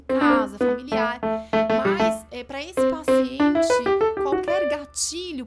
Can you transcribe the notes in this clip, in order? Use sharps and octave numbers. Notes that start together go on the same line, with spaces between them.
C4
D4
C4
B3
A3
A3
A3
A3
G3
A3
C4
C4
D4
E4
B4
G4
A4
G4
F#4
D5